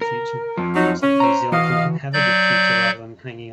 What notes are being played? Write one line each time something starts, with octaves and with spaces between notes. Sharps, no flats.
A#4
F2 F3
F#3 D#4
C#4
C5 A#5
E3 F#4 D#5 F5
F#3 D5 G6